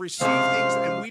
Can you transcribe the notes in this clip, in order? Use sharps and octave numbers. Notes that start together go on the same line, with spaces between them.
C#2 C3 C5 F5